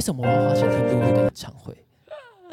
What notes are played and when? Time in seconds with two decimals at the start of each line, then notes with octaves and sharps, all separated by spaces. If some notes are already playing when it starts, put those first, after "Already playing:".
0.23 A#2 G3 D4 C5 F5
0.51 C5
0.62 A#4 D5
1.01 A#2 G3 D4 C5